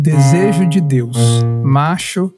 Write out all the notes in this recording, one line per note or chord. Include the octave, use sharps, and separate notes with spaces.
C#3
A#2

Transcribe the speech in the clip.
desejo de Deus, macho